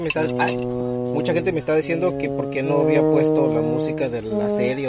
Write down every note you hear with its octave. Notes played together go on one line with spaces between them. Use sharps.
B2
C#3
D#3
G#3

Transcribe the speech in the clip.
me está... ay, mucha gente me está diciendo que por qué no había puesto la música de la serie